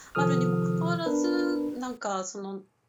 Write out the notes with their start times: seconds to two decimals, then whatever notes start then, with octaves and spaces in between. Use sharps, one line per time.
0.15 C3 D#3 F3 A4 D#6 F6
1.06 B3 D4 A#4 B4